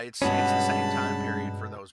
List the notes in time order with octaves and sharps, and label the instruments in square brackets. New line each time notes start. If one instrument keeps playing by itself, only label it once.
[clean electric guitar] G2 G#3 C#4 [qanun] B2 G#4 [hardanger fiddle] A5 B5